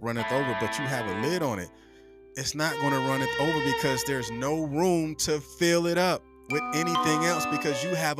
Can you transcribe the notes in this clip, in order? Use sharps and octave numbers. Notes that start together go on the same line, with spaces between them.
A3 E4
A#4 A#5
B3 D7
D#4 B4 C6
D4 E6
C#5 A5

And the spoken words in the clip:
runneth over but you have a lid on it it's not going to run it over because there's no room to fill it up with anything else because you have